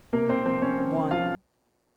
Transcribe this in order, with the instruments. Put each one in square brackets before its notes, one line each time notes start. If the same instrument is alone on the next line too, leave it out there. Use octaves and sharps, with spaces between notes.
[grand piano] C3 A#3 A#4
C3 C4 C5
F3 C4 C5
C4 C#4 C#5
C4
C4
F3 F4 F5